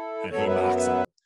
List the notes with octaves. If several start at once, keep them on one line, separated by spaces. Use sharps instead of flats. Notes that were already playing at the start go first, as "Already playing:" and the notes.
Already playing: E4 A4
F#2 F#3 B3 A4 C#5
B4 E5
F#4 B4
B4 E5